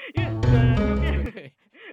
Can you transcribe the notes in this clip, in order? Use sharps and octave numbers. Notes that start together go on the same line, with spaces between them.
A2
D#1 G#1 B2
C2 G#3
C#2